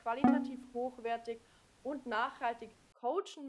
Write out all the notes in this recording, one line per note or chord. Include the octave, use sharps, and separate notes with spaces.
B3 C#4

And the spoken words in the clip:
qualitativ hochwertig und nachhaltig coachen